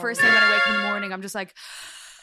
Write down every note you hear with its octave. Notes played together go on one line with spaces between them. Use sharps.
C#5 F5 A6